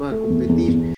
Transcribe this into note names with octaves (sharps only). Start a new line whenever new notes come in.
A3
E2
E2
E2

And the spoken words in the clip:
va a competir,